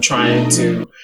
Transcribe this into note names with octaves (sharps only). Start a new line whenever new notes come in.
B2 A3 D4 D#4 D#5
F3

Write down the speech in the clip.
trying to